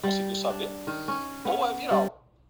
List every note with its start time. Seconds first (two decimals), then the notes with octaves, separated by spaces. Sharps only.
0.03 G3
0.50 D4
0.87 D#3
1.08 C#4
1.45 B3
1.91 G3